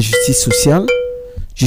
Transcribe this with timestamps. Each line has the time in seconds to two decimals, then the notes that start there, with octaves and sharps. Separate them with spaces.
0.13 B4 B6
0.51 B4 C7
0.88 B4 D7